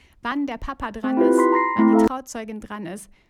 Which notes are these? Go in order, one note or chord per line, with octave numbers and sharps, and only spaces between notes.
C4
E4 F4 G4 B4
B5 C6 B6
A#5 C6 A#6 C7
A3 C4 E4 A#5
A4 F5 A#5